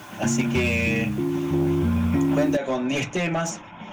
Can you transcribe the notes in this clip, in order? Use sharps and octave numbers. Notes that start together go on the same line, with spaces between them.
C#3 A#3 F4
F2 F3 G#3
C#3 G#3 D#4
D#3 C#4 F4
F2 D#3 C#4 F4
F2 F3 A#3
D#3 C#4 F4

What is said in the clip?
así que cuenta con 10 temas,